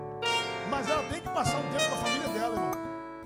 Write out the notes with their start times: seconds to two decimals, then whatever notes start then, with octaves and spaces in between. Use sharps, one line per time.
0.22 C3 F3 A#3 A#4
0.83 A4
1.43 D3 F3 A#3 F5
1.74 D#5
2.04 D5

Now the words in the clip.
Mas ela tem que passar um tempo com a família dela, irmão.